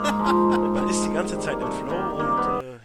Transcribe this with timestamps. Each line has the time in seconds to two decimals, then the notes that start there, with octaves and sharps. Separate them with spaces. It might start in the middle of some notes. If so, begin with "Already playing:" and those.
Already playing: G#2 A#3 D#4
0.19 F3 G#3
0.47 G#2
0.75 F3 G#3
1.05 C3
1.33 D#3 G3
1.50 A#3
1.61 C3 A3
1.90 D#3 G3 A#3
2.19 C3 A#3
2.37 B3